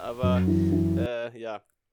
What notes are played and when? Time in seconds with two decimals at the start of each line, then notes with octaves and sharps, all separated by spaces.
0.23 F#2
0.48 E3
0.72 E3